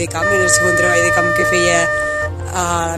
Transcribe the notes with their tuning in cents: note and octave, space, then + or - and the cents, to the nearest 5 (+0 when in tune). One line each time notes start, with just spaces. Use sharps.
D5 +45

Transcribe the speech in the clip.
de camp, era el segon treball de camp que feia a la